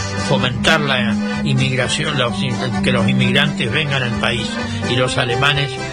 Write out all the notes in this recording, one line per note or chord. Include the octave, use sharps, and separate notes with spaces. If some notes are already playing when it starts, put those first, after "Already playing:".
G3
G#3
G#3
G#3
G#3
G3
G3
G#3
A#3
C4
G4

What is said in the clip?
fomentar la inmigración, que los inmigrantes vengan al país. Y los alemanes